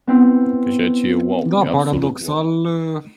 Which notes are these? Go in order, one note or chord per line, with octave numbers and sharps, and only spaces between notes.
B3 C4 E4